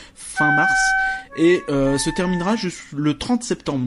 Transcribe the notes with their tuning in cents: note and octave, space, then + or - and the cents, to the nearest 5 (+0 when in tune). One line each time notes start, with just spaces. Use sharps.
G5 -40
C#5 +15
A5 +15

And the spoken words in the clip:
fin mars, et euh, se terminera juste le 30 septembre.